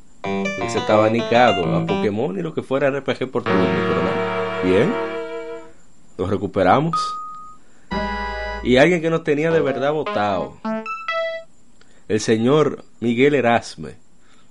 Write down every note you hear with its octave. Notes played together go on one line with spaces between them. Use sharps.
G2
D5
A#2
B3
A2
A3
A#3
F5
A1
G3
A2 F#3 E4 A#4
D#6
A1 G3 G#3 G#4 B4 B5
G2
C#3
G#3
A3
E6
E5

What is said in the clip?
Porque se estaba nicado a Pokémon y lo que fuera RPG por turno, pero nada. Bien. Lo recuperamos. Y alguien que nos tenía de verdad votado. El señor Miguel Erasme.